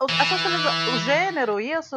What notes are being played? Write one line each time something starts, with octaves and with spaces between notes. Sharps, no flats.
E3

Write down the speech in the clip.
a socializa, o gênero e a,